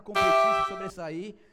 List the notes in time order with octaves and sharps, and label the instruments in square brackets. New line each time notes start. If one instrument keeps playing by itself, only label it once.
[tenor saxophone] G4 [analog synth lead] E5